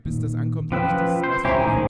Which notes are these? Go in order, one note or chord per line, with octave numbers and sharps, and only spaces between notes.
A#2 D#3
F3 F#3 C#4 B4 G5 E6
C5
C#2 C#4 E4 G4 C5 A#5
A#1 A2 D#3 G#4